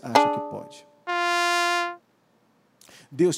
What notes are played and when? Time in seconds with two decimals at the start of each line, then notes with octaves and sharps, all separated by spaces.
0.15 D4 G#4
1.10 F4